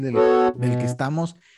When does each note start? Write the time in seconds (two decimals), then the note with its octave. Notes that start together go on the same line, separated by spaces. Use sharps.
0.13 B3 F#4 A4 C#5
0.56 B2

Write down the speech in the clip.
del, del que estamos